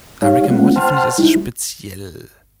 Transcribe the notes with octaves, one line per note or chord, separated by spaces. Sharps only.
G3 D#4 G4 C#5 F5
G#3 A#3 B3 C#4 F4 F#5
C5 F#5 G5 A5 C6 F6
G3 D#4 E4